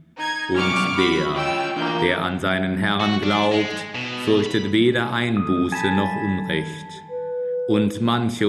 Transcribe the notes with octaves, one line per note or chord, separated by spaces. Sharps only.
D#4 G#6
B2 G3 C#4 C#6 D6 F6
F#4 B5
F4 C#5 D#5 G5 E6
E3 A#3 D4 F4 G6
F#4
D4
G#3
B2
B5
A4 D#6
G#5 A5 B5
B4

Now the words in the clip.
Und der, der an seinen Herrn glaubt, fürchtet weder Einbuße noch Unrecht. Und manche